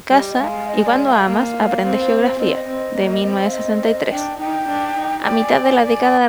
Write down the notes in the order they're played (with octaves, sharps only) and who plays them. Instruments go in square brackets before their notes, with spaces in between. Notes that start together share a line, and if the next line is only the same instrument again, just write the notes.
[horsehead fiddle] G3 [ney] D#5
[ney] D#5
[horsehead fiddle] G#3 [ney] F5
[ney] D#5
D5
F5
[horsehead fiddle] A#3
C4
[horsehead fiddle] C4 [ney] D#5
[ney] D5
D#5
[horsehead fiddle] C4
A#3
C4
[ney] F5
D#5
[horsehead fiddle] D4 [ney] G5
[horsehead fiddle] D#4 [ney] G5
[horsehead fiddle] D4
D#4
[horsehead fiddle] D5 [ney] G5
[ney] G#5
G#5
[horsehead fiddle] D5 [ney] G#5